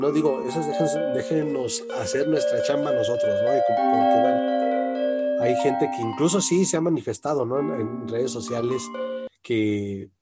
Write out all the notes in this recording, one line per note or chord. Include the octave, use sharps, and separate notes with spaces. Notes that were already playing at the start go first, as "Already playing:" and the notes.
A#3 G4 D6
A#5
G5
D5
C5
A#4
C5
C5
D5
C5
D5
D5
C5
D5
F5
F5
C4 G4 G5
F5
D5
D5
C5
D5
F5
A#4
C5
D5
D5
F5
A#5
G5
C6
A#5
A#3 D4 G4
D6
C6
C5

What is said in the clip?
no digo, esas déjenos hacer nuestra chamba nosotros, ¿no? Y porque bueno, hay gente que incluso sí se ha manifestado, ¿no? En, redes sociales que